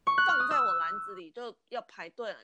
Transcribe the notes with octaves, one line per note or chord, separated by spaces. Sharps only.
C#6
F#6
F6
D#6
E6